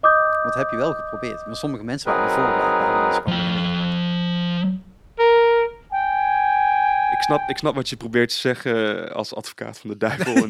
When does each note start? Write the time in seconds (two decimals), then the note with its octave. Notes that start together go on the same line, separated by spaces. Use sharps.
0.03 D#5 D6 D#6 G6
2.06 F#3 C4 D#4 G#4 A#4 B4
3.28 F3 G5
5.19 A#4
5.92 G5 G#5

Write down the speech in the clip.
Want heb je wel geprobeerd. Maar sommige mensen waren ervoor blijkbaar, want anders kwam er geen meerderheid. Ik snap, ik snap wat je probeert te zeggen als advocaat van de duivel in